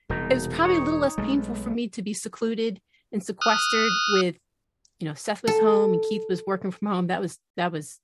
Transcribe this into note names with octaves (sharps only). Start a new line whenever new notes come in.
E1 C2 B2 D#4
D#4 C#5
B1 G#3 A3
D#6 F6 F#6
A4